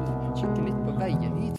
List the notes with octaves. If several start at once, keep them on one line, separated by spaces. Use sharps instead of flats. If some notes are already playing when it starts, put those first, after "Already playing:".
Already playing: C2
B2
B2
G#3
B2
B2
B2
E2
E2